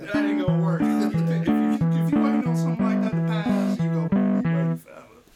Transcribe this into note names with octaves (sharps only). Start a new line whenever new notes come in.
A3 D4
E3
A3 D4
E3
A3 D4
E3
A3 D4
E3
G3 B3
E3
G3 B3
E3
G3 B3
E3